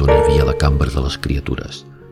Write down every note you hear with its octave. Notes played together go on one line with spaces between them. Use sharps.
A4 A#4 D5